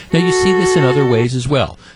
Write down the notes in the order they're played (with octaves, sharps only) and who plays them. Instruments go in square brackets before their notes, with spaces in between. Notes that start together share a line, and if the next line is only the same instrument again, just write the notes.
[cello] F#4 A4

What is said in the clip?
Now you see this in other ways as well.